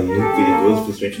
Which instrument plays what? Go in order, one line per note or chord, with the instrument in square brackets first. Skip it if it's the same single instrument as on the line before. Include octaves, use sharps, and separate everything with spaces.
[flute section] A#4
[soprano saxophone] G4 [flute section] A4
[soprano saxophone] C#4
A#3
A3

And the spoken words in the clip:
muito perigoso, principalmente